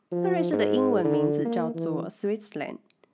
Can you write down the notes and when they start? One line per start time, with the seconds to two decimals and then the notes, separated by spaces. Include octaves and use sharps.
0.12 F3
0.53 G#2
1.04 D3
1.45 A#3
1.75 E3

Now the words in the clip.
那瑞士的英文名字叫做 Switzerland。